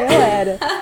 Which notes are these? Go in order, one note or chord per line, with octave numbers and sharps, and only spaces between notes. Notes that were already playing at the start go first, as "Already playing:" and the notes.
C2 A#4
G#4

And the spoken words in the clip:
Eu era.